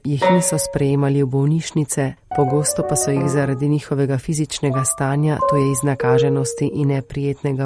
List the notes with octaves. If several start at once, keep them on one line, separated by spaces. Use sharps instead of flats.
C#5 A#5
F#5
C5
D5
F#4
D#5
F3
G#4
E5 D6
C#5 C6
A#4